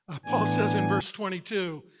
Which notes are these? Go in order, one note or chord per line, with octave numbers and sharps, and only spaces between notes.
A2 E3 B3 D4 G#5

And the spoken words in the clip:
Uh, Paul says in verse 22,